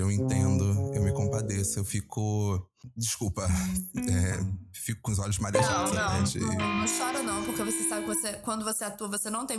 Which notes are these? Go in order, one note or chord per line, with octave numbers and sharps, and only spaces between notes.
C3
C#3
A1
F#3
B3
F#2
C#2 C3 C5 A5
D4 B5
F3 G3
C3 G3
E4 C6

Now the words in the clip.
Eu entendo, eu me compadeço. Eu fico. Desculpa. é, fico com os olhos Não, marejados não, até de. não, não chora não, porque você sabe que você, quando você atua, você não tem